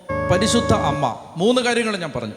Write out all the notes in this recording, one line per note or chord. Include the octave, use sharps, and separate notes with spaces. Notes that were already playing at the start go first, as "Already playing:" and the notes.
D#2 G#2 D4 C#5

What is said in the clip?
പരിശുദ്ധ അമ്മ മൂന്ന് കാര്യങ്ങൾ ഞാൻ പറഞ്ഞു.